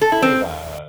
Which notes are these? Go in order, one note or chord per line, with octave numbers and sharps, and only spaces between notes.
A4
E4
C4